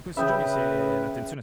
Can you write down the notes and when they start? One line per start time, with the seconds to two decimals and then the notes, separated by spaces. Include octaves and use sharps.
0.17 C#3 B4 E5 G5 B5 D#6 G6